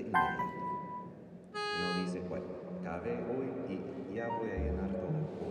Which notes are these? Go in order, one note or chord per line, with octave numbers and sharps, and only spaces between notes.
F#5 G5 A5 B5 C6 G6
B5
G#4
A#6
A#5
A#6
D2
G3
C#5
D#3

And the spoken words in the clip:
inmediato. No dice, bueno, cavé hoy y ya voy a llenar todo